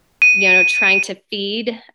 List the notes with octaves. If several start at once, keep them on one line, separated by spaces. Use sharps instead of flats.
D#7